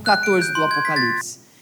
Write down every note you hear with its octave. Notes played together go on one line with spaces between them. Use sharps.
F#6
D7
G6
C6
G#6
B6
A6